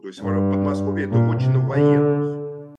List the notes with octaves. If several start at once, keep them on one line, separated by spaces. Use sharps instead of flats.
G2
A#2
C3
D3